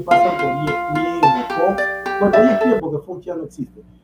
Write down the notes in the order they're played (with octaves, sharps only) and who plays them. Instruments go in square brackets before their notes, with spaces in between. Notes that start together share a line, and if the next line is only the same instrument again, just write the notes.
[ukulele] F4 [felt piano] F5
[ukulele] F4
F4
F4
A5
G4
D5
G4
[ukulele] D5 [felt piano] E5
[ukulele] A4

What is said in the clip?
pasan por ESPN o Fox, bueno, ESPN porque Fox ya no existe.